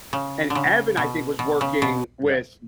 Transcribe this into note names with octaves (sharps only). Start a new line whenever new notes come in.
C#3
D3
C#3
B2
B2
C#3
B2